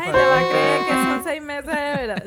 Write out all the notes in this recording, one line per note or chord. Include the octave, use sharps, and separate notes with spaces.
F#4 C5
D#3
C4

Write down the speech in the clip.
la va a creer que son seis meses de verdad.